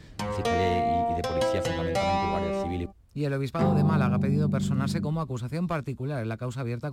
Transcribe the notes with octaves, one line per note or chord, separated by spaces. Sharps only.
G#2
A#3
C4
E4
E3
G3
D2 G2